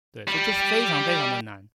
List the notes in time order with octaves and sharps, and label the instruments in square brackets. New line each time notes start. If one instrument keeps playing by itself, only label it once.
[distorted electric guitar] G3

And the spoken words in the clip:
对，所以就非常非常的难。